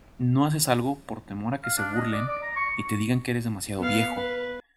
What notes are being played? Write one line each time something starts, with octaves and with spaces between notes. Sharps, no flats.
F5
D4
D#5
D5
D6
A#5
C#6
B3 F5
B4